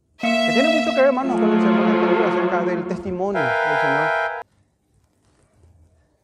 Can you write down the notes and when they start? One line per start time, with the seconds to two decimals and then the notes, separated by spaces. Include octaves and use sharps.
0.23 A#3 E5 F5 C#7
1.23 F3 F#3 A3 F4
3.34 A#4 B4 E5 F5 G5 G#5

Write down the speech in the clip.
Que tiene mucho que ver, hermanos, con el sermón anterior acerca del testimonio del Señor.